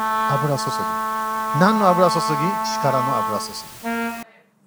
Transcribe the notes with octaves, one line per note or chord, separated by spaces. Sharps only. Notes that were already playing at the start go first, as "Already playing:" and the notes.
Already playing: A3
A3
A#3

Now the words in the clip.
油注ぎ。何の油注ぎ？力の油注ぎ。